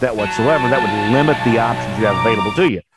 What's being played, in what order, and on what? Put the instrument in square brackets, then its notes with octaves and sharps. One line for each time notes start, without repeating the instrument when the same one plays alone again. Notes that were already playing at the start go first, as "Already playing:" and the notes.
[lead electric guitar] F#3 [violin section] A5
[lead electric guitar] G#3 F4
B1
[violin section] A#5 D6